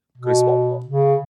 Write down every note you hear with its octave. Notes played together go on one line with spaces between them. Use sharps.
B2
C#3